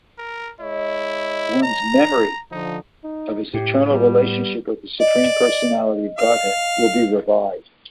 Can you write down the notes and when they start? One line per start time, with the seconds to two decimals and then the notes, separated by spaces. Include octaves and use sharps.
0.19 A#4
0.60 G#3 E4 C#5 D#5
1.63 A#5
2.52 D3 F3 D#4
3.04 D#4
3.54 A2 G4
3.90 G3 B3
5.00 D5 D#5
6.18 F5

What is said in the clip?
one's memory of his eternal relationship with the Supreme Personality of Godhead will be revived.